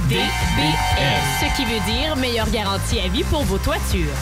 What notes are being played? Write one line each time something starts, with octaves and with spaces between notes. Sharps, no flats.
F#5 G5 A5 A#5 G6 C7